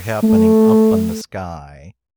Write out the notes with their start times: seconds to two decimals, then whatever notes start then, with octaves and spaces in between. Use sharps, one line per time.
0.23 A3